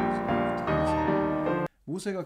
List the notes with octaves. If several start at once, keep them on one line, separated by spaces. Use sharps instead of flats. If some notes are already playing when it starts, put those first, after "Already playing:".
Already playing: A#1 A#2 G3 G5
A#1 A#2 G3 F5
D#2 D#3 G3 D#5
D#5
A5
A#5
D#2 D#3 G3 D5
D3 F3 C5